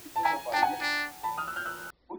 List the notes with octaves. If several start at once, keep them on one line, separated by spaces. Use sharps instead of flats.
A5
E4 G#5 A#5
D4 G5 A5
F#5 G#5
D4
A5 B5
D#6 F6
E6 F#6
F6 G6
E6 F#6